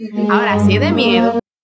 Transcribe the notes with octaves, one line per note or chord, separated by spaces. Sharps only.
G#3
G2
A#3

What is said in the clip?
Ahora, si es de miedo,